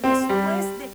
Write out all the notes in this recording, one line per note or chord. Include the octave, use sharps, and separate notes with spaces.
C4
G3